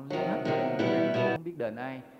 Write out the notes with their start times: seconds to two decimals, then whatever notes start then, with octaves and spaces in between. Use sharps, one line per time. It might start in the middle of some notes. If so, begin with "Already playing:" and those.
0.10 C3 D#3 F#3
0.45 C3 D#3 F#3
0.79 E2 B2 G3 B3 E4
1.14 B2 G3 B3 E4